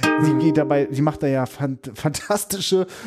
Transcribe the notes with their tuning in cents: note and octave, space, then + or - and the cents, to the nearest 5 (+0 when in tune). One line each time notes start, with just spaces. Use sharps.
D#4 +0 G4 +35 D#5 +20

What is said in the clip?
sie mhm. geht dabei, sie macht da ja fant fantastische